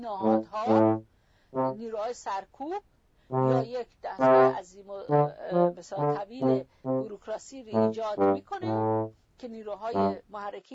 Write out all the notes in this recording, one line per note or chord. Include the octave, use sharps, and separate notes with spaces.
A2
A2
C3
C3
C3
D3
F3
D3
C3
C3
A2
G2
A2
G2